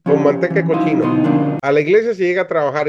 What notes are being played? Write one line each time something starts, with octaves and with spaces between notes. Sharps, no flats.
F3 C#4 G4
E3
F#3 D#4 E4 C5 D#5 F5
D2 B2 D#4 C6
D3 F3 A#3 C#4 D4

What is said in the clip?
Con manteca de cochino. A la iglesia se llega a trabajar.